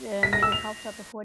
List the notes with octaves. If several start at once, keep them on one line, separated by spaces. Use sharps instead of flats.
B6
A#6
E6
F7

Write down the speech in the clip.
äh, mir gekauft habe, bevor